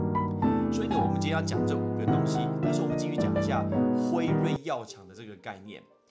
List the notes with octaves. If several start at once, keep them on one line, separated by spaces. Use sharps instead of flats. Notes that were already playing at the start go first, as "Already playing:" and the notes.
Already playing: G2 D#3 F#3 A#3
B5
E2 C3 E3 A3 D4 A5
G#5
G2 E3 G3 G5
G#2 F3 G#3 B3
C3 D#3 G#3 C4 E4 F#5
F#5
D3 F3 A#3 D4 E5
D#5
G2 E3 A3 D5
D5
D#5
B2 G#3 B3 D#4 C#5
D#3 G3 B3